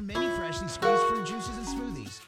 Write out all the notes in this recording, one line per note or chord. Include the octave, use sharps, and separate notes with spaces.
E4 F4
F#4 G#4 A#4 F5
C#4